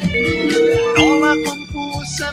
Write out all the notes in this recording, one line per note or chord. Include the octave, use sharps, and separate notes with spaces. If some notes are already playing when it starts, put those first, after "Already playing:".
A#4 C#7
A#4
D#4 C7